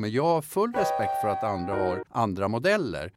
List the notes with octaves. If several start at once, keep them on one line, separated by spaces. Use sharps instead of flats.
B4 C#5 D#5 G5
D#4 F#4 A#4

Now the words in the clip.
Men jag har full respekt för att andra har andra modeller.